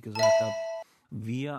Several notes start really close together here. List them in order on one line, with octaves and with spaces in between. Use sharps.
A5 E5 B5